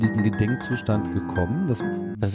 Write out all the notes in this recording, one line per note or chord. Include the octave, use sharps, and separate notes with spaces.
G2 E3 A#6
A#6
G#6
G6
G#6
G6
F2 E3
G6
G2 F3 G#6